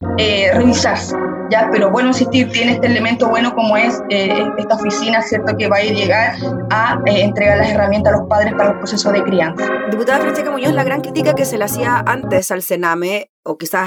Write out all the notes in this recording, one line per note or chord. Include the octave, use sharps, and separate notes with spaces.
F#2 F3 A#3 D#4
F#2 F3 A#3 D#4
F#3 C4 D#4 F#4
F#3 C4 D#4 F#4
G#2 F3 A#3
G#2 F3 A#3
G#3 C4 F#4
G#3 C4 F#4
G#3 C#4 G#4
G#3 C#4 G#4
G#2 F#3 C4
G#2 F#3 C4
A#2 F#3 C4
A#2 F#3 C4
F2 C#3 F#3
F2 C#3 F#3
F#3 C4 F4 A#4
F#3 C4 F4 A#4
G#3 C4 F#4 C5 D#5
G#3 C4 F#4 C5 D#5
C#3 F3 C4
C#3 F3 C4
A#2 G#3 C#4
A#2 G#3 C#4